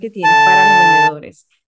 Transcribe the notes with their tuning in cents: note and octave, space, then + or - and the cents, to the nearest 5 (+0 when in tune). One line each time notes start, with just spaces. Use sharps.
D3 +0 A5 +0